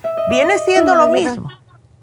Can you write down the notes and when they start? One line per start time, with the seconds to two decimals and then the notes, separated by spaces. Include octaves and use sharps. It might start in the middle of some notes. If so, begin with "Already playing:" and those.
0.04 E5
0.17 D#5
0.30 D5
0.43 D#5
0.76 E5
0.87 D#5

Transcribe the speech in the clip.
Viene siendo lo mismo.